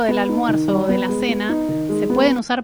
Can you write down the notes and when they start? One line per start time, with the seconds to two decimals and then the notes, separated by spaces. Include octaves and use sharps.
0.08 B3
0.29 D#4
0.48 D#3
0.68 G3
0.89 B3
1.09 G#3
1.29 B3
1.49 D#4
1.69 D#3
1.89 G#3
2.10 B3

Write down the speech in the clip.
del almuerzo o de la cena se pueden usar